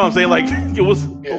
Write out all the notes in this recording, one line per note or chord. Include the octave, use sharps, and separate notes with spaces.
A3
A#3
B3
C4
F2 C#4
D3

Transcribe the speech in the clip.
what I'm saying? Like it was yeah.